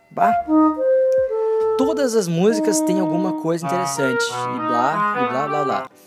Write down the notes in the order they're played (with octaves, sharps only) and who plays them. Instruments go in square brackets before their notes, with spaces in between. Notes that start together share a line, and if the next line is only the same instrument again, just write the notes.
[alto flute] F5
D#4
C5
A4
[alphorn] D#4
[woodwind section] C#3
A#4
B2
D#4
G#3
B3
A3
G4
C3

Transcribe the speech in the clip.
Bah, todas as músicas têm alguma coisa interessante e blá e blá blá blá.